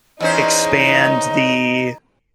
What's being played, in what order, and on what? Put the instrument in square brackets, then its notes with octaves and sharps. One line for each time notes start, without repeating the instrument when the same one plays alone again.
[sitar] E2 C#4 C5 [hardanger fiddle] D#4 [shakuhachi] D#5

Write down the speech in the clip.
expand the